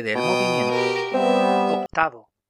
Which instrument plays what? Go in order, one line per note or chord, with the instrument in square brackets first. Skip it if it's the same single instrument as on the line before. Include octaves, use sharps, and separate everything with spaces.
[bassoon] B2 [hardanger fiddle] G5 D#6
[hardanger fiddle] G4 A#4
[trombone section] G3 B3 [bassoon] C4 [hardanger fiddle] E5